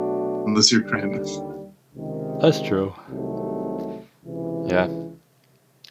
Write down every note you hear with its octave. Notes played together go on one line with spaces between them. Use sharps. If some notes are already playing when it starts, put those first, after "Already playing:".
Already playing: B2 F#3 A3 D4 F#4
D#2 D3 G3
C#2 C3 D#3 G#3
C2 C3 D#3 F#3 A3
C#2 C3 E3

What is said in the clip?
unless you're cramming. That's true. Yeah.